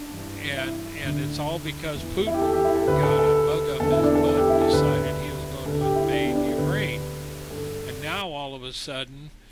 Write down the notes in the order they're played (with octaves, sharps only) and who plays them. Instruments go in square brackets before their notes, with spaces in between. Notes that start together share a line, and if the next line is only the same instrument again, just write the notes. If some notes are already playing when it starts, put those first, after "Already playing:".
Already playing: [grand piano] D4
G2 E3
E4
D2 D3
E2 E3
E4
G4
A4
G4
E4
A4
D2 D3 B4
A4
A4
E2 A4
D3
E4
D4
A4
A4
G4
E4
A4
D2 D3 B4
D2 D3 A4
G4
E4
D4
B3
D4
A4
D2 D3 B4
G2 D3 A4